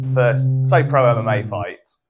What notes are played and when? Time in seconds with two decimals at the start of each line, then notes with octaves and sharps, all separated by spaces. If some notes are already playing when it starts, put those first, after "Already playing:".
Already playing: C3
0.32 C3
0.84 C#3
0.98 C3
1.11 A#2
1.25 A#2
1.37 G#2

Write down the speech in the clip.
First, say pro MMA fight.